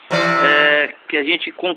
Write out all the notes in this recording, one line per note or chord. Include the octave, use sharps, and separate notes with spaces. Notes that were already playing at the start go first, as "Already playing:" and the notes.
C3 E3 D5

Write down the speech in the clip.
é, que a gente